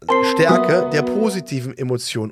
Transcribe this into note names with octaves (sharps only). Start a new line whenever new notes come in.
C4 A#4 A5 C6 C7
F#3 B3 E5 D#6